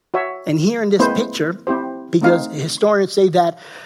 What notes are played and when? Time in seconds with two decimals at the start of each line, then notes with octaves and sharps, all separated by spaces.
0.14 F#4 C#5 E5
0.99 G#3 A#3 C4 E4 B4 C5
1.67 C4 E4 G4 C5
2.21 A3 C4 D#4 F5